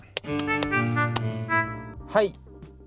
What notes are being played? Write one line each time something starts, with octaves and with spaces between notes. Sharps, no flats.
D3
A4
A#2 G4
D4
A2
E4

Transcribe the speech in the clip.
はい。